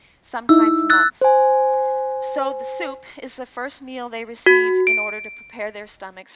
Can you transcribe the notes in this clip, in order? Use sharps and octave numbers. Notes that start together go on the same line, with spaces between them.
D#4 E4 E6
E6 F#6 A6
C5 G#5
F#4
D7